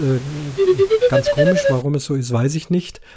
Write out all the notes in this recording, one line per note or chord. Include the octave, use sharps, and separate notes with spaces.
G4
F#4
G4
A4
B4
C#5
D5
D5
C#5
D5
C#5